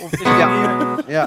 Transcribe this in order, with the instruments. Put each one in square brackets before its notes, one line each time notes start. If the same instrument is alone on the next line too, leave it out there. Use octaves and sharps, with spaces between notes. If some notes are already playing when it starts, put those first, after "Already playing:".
[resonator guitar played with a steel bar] B2 F#3 G#3 B3